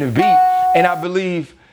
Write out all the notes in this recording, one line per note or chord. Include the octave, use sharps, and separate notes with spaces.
F#4 F#5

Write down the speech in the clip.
to beat. And I believe